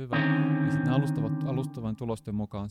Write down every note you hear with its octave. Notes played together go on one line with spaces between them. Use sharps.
D3 D#3 C4 C#4